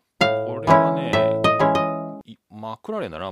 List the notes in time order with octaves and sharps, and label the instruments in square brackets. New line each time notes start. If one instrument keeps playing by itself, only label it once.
[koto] A2 F5
E3 G#3 C#4 E4
A2 E5
D#5
E3 G#3 C#4 E4
D#5